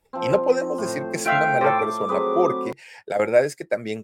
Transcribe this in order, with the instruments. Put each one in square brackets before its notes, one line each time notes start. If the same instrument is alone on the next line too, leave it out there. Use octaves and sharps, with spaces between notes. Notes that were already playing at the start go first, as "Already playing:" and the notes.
[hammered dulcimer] F3 C4
[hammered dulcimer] A2 [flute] C5
[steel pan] F4 E5 F5 [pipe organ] G5 [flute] G6
[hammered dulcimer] A2 [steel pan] A4 C5 [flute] D6
[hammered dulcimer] F#3 C4 B4 [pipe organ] G#4